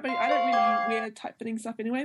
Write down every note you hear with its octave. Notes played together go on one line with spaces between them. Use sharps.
F5 C6
C5 C#6
G5 D6 G#6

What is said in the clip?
But I don't really wear tight fitting stuff anyway.